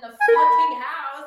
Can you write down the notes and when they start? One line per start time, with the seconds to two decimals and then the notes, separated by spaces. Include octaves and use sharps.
0.21 G#5
0.28 A#4
0.36 B5